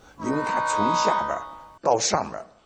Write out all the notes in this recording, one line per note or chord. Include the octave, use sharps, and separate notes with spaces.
C#4 D#4 B4